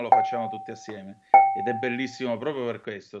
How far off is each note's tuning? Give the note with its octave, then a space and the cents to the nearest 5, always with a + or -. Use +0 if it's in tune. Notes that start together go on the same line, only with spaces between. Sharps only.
G5 -30
G5 +0